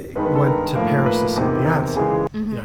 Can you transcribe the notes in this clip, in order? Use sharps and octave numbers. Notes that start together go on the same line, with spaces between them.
G2 D#3 G#3 B3 B4
B4
A4
A#4
A2 F3 A#3
B4
E2 C3 D#3
A#4
C#3 E3 G#3 G#4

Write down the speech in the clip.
went to Paris to see Beyonce. Mhm.